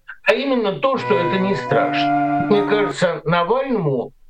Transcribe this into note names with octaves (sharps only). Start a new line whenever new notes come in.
B2 B4
D3 F5
D#4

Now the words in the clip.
А именно то, что это не страшно. Мне кажется, Навальному